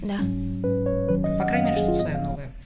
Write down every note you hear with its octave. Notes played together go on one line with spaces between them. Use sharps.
G#2 F#3 C#4
G#2 F#3 C#4 B4
C#5
F#2 D#3 F#3 C#4 B4
D#5
F#5
F#2 D#3 F#3 C#4 F5
D#5
G#4
F4
G#2 F3 B3 D#5
F5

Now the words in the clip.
Да. По крайней мере, что-то свое новое.